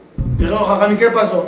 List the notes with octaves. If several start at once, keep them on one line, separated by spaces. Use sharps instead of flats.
C3
B2
G#2
G3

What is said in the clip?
Dijeron, Jajam, ¿y qué pasó?